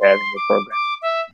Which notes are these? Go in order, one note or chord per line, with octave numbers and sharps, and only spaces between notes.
C6
D6
D6
E5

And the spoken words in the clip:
have in your program?